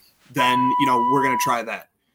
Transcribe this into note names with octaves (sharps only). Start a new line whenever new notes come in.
B5